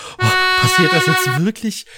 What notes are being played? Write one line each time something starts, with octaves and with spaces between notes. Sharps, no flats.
F#4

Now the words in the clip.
oh, passiert das jetzt wirklich?